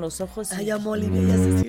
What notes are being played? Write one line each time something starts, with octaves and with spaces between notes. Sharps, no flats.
F#2